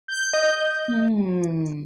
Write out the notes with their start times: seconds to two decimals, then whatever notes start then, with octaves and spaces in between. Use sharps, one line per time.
0.08 G6
0.33 D#5